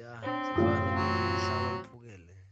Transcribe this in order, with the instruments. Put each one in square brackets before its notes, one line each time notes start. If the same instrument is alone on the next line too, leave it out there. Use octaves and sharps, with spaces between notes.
[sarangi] C4 [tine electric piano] D4 C5 C#5
[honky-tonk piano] A1 F4 D#6 [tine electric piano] F#2
[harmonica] F#3